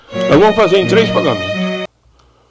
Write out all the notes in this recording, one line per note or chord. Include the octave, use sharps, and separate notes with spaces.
A#2 F#3 C#5
D#5
A#2 F#3
F#3